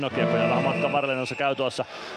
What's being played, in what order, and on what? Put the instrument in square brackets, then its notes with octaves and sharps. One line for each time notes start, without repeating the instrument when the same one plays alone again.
[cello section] A#2 E3 F3 A3 E4 D5